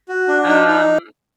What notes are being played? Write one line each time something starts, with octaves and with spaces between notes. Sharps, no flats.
F#4
D4
D#4
D#4